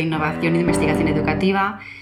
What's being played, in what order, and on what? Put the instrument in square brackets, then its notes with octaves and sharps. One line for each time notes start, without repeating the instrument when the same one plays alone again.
[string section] E2 B3
[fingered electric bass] D#1 D4 [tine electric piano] G3